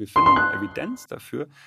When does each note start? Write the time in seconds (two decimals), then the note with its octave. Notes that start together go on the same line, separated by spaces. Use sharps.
0.16 C6
0.26 C6
0.36 F#6